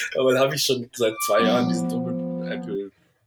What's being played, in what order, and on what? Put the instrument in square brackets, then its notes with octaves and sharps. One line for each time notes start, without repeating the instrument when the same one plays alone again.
[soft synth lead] D6
[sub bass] F#3 [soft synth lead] B3
[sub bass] F3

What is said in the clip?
aber da habe ich schon seit zwei Jahren diesen dummen Apple